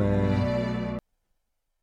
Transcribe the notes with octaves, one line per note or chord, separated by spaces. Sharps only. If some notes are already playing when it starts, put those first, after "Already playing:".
Already playing: B1 B2 A3
D5